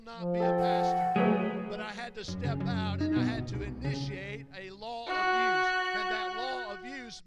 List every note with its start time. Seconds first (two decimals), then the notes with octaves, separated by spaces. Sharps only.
0.14 F3
0.40 A4 G5
0.59 F#5
1.16 F#3 G#3 A3 G#4 B4
2.28 F#2
2.45 C#3
2.60 F#2
2.78 F#2
3.01 D#4
3.16 B2
3.31 G1
3.54 C2
3.68 B1
3.85 C#3
5.07 F#4 F#6